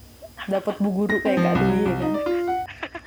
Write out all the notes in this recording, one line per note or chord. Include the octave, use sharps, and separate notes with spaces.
A#6
C4
F3
C2
F#3
C2
D#4
D5
F4
F#5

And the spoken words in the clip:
Dapat Bu Guru kayak Kak Dwi ya kan.